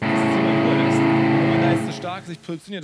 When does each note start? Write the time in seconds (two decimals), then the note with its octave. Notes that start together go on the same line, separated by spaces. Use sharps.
0.02 A2 C#3